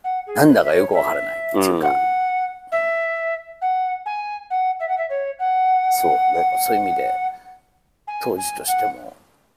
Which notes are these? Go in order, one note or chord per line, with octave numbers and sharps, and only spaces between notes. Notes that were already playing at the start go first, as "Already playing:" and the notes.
F#5
G#4
B4
E5
C#5
E5
F#5
E5
F#5
G#5
F#5
E5
F#5
E5
C#5
F#5
G#5
G#5
F#5